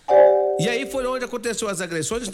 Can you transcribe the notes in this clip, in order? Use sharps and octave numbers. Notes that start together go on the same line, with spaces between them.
G4 C5 D5 F#5 G#5